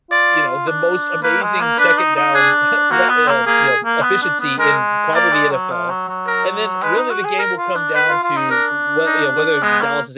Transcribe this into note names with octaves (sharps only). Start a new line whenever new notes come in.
F4 D5
D4
A#3 B4
G#3
A#3
D4 B4
D#4
D#4
D4 G#4
A#3 F#4
B3
A#3
A#3 G#4
A#3
B3
D4
B3
G#3 A#4
A#3 D5
G#3
F#3
F3
F#3
F#3
A#4
G#3 B4
D#4
F#4
G#4
A#4
F4
D4
B4
F4
F4
D#4
D4 A#4
D#4
G#3 B3
A#3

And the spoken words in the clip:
you know, the most amazing second down, uh, you know, efficiency in probably the NFL. And then really the game will come down to what you know whether Dallas is